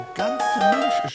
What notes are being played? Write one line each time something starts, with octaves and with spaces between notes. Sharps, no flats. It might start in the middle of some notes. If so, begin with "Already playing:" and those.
Already playing: F#4
D#5 F#5
G#5
D#5 G5
E5
F5